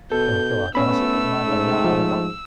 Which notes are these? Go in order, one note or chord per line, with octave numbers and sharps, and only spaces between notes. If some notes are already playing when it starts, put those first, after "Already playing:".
B2 A4 G6
A3 B3 C#4 B5 E6
G#2
F3